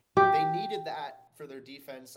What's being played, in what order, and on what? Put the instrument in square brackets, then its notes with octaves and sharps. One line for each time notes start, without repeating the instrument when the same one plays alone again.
[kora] G4